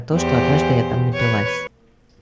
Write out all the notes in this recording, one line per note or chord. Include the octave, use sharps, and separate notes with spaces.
E2 G4 C5
B4 C#5